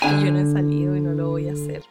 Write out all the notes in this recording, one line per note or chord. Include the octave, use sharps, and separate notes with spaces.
D3 G#5